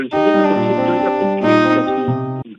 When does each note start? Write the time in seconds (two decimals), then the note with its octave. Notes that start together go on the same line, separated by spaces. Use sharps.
0.13 D#4 G4
0.34 G3
0.45 D4
0.56 A#2
0.78 C4
1.00 G4
1.22 G3
1.43 A#2 D#4
1.65 C4
1.87 G4
2.08 C3